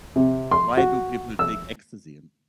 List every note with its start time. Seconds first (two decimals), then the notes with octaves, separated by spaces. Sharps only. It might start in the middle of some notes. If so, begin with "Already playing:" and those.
0.16 C3
0.51 C6
0.77 F#4
1.39 E6